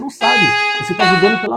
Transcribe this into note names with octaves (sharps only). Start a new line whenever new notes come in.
G#4
F#4